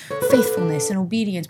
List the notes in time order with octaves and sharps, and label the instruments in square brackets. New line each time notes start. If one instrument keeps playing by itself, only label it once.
[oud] D3 [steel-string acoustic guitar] C#5
[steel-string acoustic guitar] B4
C#5
B4
B4
D4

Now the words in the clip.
faithfulness and obedience.